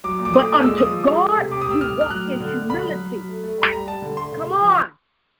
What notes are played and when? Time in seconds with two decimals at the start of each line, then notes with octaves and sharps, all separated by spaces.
0.04 F#3 D6
0.19 A#2
0.25 D6
0.34 A3 D#6
0.48 A#2
0.63 G#3 E6
0.78 F3 D#6
0.93 F3
1.07 G#3
1.22 A3
1.37 C3
1.52 C3 D6
1.61 D#6
1.66 C3
1.71 E6
1.81 A2 F6
1.95 A2
2.01 F6
2.10 F#3 F#6
2.25 A2
2.40 D3
2.55 A3
2.69 D3 B5
2.84 F#3
2.99 F#3
3.14 F#3
3.29 A3
3.44 A3
3.58 G3 B5
3.72 G3 A#5
3.88 G3 A5
4.02 D3
4.17 A3 C6
4.32 C#3
4.47 C#3
4.61 F3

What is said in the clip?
but unto God, you walk in humility. Come on.